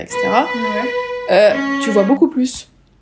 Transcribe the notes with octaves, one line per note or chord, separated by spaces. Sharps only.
B4
C#4